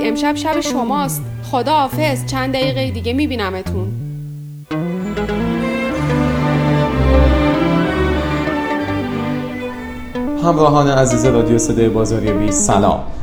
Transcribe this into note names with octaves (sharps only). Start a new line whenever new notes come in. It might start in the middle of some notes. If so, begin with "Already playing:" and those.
Already playing: D4
D4
D4
B3
A#3
G#3
F#3
D#3
D3
A#2
B2
D3
B2
A#2
F#2
F2
F2
G#2
A#2
D3
D#3
F3
F#3
G#3
G#3
G#3
A#3
D#4
D4
B3
D4
D#4
D4
D#4
D4
D#4
D#4
D4
D4
D4
B3
A#3
B3
B3
D4
D#4
D4
D#4
D4
B3
D4
D#4
D4
B3
D4
D#4
D4
G#3
G#3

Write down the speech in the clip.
امشب شب شماست. خدا حافظ. چند دقیقه دیگه میبینمتون. همراهان عزیز رادیو صدای بازاری بی سلام.